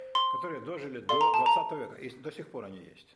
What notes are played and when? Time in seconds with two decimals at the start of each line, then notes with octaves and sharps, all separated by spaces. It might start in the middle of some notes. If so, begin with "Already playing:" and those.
Already playing: C5
0.15 C6
1.09 A4 D5 F5 C6
1.21 A#5
1.34 A5
1.46 A#5